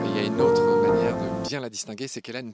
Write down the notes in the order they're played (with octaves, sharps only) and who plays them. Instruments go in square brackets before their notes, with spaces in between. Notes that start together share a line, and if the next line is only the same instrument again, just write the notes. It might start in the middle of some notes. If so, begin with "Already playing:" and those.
Already playing: [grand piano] A#2 F3 A3 C#4 F4
[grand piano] G2 D3 F#3 A#3 [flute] A#4
[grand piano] A1 A2 F3 A3 C4